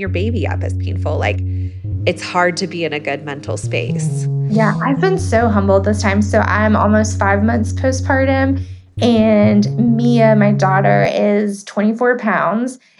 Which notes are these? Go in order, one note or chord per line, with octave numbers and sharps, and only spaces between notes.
F#2
G#2
F#2
G#2
A#2
E3
D#3
C#3
D#3
E3
E3
F#2
F#2
G#2
G#2
A#2
C#3
C#3